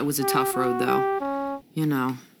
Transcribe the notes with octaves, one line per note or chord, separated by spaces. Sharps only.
G4
F#4
G4
C#4